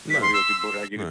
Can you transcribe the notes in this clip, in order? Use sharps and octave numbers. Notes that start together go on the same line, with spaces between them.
B6
C6
E6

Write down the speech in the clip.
Ναι. Δηλαδή ότι μπορεί να γίνει Ναι.